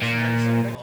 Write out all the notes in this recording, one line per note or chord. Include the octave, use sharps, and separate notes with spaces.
A#2